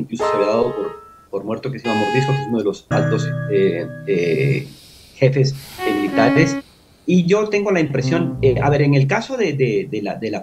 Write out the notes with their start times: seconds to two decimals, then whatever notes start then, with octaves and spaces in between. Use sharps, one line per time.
0.19 G#4 A4 D#5 A#5 C6 E6
1.85 G#4
2.91 B2 D#3 D5 G#6
5.79 F#4
6.11 C#4
8.01 C3
8.39 A#1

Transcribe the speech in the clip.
incluso se había dado por por muerto que se llama Mordisco, que es uno de los altos eh, eh, jefes eh, militares. Y yo tengo la impresión, a ver, en el caso de, de, la, de la,